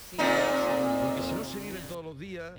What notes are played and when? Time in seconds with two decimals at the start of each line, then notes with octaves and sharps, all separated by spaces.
0.18 F2 A#2 D#4